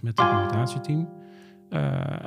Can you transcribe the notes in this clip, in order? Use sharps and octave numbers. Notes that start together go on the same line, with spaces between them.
G3 F4 G#5 C6 D6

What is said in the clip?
met het implementatieteam... Uh,